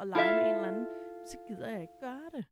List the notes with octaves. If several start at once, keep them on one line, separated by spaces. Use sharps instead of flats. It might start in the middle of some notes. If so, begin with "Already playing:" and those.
E4 F4 A4 C#5 E5 F5